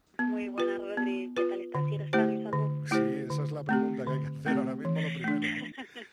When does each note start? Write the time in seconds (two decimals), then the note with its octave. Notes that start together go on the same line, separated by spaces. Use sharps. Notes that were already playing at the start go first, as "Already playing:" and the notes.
0.19 B3
0.58 F4 B4
0.97 B3
1.37 F4 B4
1.75 D3
2.13 A3 E4 G4 C5
2.53 D3
2.91 A3 E4 G4 C5
3.30 D3
3.69 A3 C4 G4
4.07 D3
4.46 A3 C4 G4
4.85 E3
5.24 A3 D4